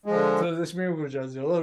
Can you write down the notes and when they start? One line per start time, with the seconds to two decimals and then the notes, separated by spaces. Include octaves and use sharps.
0.06 G#3
0.10 F3
0.13 D3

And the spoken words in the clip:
Sözleşmeyi vuracağız diyorlar.